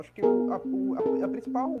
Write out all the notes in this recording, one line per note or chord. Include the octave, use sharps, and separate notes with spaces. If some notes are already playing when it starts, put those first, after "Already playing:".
B3 G#4 A#4
C4
A4
C4 G#4 A#4
C4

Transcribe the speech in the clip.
acho que o, a, o, a, principal